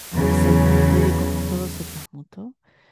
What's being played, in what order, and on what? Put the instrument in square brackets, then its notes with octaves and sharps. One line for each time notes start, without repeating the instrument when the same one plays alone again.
[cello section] E2 C#3 F#3